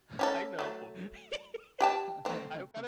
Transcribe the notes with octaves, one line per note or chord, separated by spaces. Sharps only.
C#4 G4 A4
F#3 A3
G4 G5 A5
A3 C4